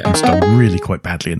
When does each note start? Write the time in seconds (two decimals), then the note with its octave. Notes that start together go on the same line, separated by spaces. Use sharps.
0.05 G#3
0.14 D#3
0.23 B3
0.32 D#4
0.42 G#4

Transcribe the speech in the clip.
Yeah. been stung really quite badly in